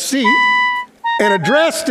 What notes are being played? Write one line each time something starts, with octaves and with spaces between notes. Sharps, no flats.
B5
A#5
A#5
G#5